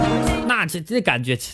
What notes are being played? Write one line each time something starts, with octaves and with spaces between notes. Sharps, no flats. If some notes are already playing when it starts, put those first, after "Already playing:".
Already playing: C2 D#4 D#5
A#3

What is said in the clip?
那这这感觉